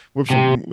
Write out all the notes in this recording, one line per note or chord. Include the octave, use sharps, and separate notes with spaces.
C3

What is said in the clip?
В общем,